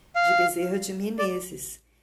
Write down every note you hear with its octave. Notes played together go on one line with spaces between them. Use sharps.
F5
D5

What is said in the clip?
de Bezerra de Menezes.